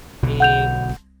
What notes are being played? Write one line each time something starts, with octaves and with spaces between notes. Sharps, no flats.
B1 B2 D3
F#5 G6 F7